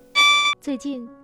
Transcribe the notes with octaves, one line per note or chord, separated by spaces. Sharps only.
D6